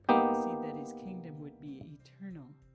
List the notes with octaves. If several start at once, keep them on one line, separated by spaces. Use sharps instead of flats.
A#3 B3 D#4 G4